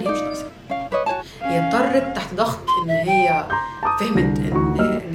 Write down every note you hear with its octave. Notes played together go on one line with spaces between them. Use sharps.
D#4 D5
C#4 F5
G4 B4 C#5 D#5
F#4 C#5 G#5 A5
C#4 F5
C6
E5
G5
A#5 C6 D6 G6
A5 A#5 D6 D#6
C2 D3 A#6
D2 D#4 F#4 C#6
F#3 G3 A#3 D#5 E6 F6